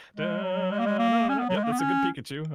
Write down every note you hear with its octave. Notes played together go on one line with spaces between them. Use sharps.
G#3
F#3
G#3
A#3
G#3
A#3
C#4
B3
F#3
G#3
A#3
B3
C#4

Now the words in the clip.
no, no, no, no. Yep, that's a good Pikachu.